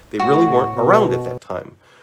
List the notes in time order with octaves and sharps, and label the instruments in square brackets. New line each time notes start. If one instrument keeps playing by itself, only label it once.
[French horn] A2 [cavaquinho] F#4
[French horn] B2